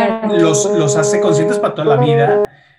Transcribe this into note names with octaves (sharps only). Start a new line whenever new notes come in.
G#3
G3
G#3
A3
B3
A#3
G#3